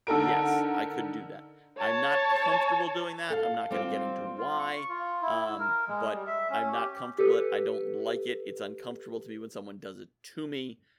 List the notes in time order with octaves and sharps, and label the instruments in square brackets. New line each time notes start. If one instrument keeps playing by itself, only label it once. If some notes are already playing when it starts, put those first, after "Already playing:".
[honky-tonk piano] D3 D#4 A4 A#4 D7
[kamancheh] C#5 A5
[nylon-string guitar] A4 F5
G3 C4 F4
[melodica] F4
C#6
F4
E4
E6
A#4
G#3
G3
E5
C#4
G4
[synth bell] G4 A4 B4